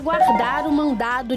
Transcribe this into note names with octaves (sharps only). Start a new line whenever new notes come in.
D#5
F#5
A#5
F5
B5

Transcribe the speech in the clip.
guardar o mandado